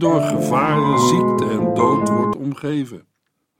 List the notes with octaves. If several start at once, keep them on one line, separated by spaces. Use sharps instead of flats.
D5
D3 E5
F3 A3
D3 G#5
B5
A3 C6
B5
B2 C6
B5
G#3
A2
F3 A3
A2 C6
G#3